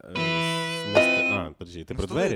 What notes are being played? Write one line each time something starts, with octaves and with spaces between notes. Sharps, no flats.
E3 B4
E3 C4 F4 D#5 D#7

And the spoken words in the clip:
е, не ст- А, подожди, ти про двері?